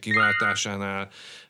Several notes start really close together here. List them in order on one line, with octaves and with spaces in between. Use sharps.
A#6 C7 D#6 F6 F#6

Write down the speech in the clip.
kiváltásánál,